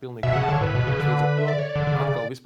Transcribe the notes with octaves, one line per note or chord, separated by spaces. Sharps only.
B2 E5
C#3 F#5
A5
D3 C#5
A2 B4
B2
C#3
D3
E5
D5
C#5
D5
D3
D3
C#3